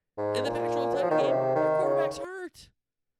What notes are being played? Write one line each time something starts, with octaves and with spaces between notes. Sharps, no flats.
G#2
A#2
F#3
F3
D#3
C#3
C3
D#3
C#3